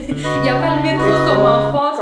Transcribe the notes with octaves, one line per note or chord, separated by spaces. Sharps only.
D3
F#4 B4 D#5
C#3
D4
F#4 B4 D#5
G#3